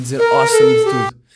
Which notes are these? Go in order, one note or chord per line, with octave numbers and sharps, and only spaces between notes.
A#4
A4
G4